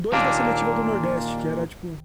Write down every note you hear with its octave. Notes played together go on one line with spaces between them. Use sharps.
D#2 A#2 A#3 D4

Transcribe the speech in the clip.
dois da seletiva do Nordeste, que era tipo.